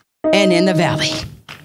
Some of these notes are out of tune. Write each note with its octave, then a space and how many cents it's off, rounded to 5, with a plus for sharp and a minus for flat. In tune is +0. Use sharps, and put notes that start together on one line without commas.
D#4 +10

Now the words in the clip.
and in the valley.